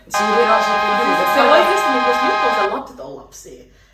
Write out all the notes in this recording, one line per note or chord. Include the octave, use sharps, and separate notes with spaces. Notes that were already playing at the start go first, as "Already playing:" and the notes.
D#5 G5 G#5 C6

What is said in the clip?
she did all she could do. Siis se oikeesti niinku, se juttu on se lapset on lapsia.